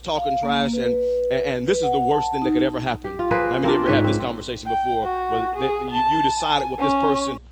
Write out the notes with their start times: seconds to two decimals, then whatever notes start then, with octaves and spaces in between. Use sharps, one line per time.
0.16 F5
0.43 A#3
0.73 B4
1.67 B4
1.83 F#5
2.11 A5
2.42 D#4
3.04 G4
3.19 F4
3.31 A#3 G#4 B4 C5
3.64 A#3 C4 D4 F4
3.86 G#2 B4 C#5
4.04 C4
4.66 G5
5.03 F#4
5.56 G#4
5.90 A5
6.38 G#5
6.79 C#4